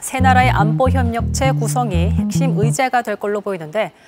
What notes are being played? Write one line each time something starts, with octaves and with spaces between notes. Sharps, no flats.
F#2
A#1
D#3
F2
D#1
D3
E2
G#3
E3
D3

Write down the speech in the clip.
세 나라의 안보 협력체 구성이 핵심 의제가 될 걸로 보이는데